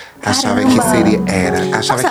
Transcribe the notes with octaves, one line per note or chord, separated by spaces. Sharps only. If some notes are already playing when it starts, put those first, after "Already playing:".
A2 A3 C4 B4 D#5
D2 C#3 F#3 B3 B4
C#4 F#4 G#4